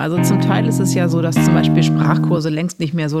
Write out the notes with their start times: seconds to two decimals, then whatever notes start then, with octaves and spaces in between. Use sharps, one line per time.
0.17 C3 F3 C4 D#4
1.36 D#3 A#3 D#4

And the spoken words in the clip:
Also zum Teil ist es ja so, dass zum Beispiel Sprachkurse längst nicht mehr so